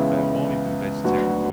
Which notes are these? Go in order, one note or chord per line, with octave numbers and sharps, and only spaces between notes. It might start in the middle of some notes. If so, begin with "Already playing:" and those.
Already playing: C#2 C#3 E3 B3 E4
D2 D3 F#3 B3 F#4